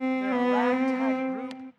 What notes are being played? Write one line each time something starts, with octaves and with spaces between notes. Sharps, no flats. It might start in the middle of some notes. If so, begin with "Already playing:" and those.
Already playing: C4
B3
C4